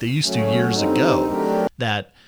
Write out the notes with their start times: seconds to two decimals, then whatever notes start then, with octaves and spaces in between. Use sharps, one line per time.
0.23 C#3 F#3 A3 C#4
0.74 D3 G3 C4 D#4
1.24 F#3 A3 D4 G4 A#4